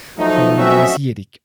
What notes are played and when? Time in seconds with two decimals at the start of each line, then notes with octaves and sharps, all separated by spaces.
0.18 F3 F#3 A3 D#4
0.56 F#3 C4 C#4 F#4 E5